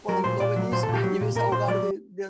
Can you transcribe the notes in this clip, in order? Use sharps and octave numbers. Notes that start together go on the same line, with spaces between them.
F#3 A#4
A#2 C5
A#2 D5
F#3
A#2 C5
A4
A#2
G4
F#3
A#2
A#2 A#4
A#2 C5
F#3 D5